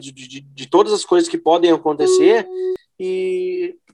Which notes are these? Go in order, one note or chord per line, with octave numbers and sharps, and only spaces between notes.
F#4